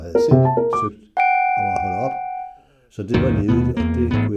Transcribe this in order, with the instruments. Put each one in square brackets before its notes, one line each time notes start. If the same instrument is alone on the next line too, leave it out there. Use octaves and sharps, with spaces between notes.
[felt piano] A#4
C3
A5
A#4
D6
[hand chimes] F#5 G5 D7
[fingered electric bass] C#2 F#2 A#2 D#3
D#2 B2 B3
E2 A#3
A1 G#2 B2 B3